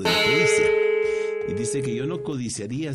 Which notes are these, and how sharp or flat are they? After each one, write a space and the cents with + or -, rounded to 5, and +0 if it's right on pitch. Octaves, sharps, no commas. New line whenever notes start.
G#3 +0 A4 +0